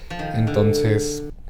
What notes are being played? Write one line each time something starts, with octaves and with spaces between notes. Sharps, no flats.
F3
D#3
D3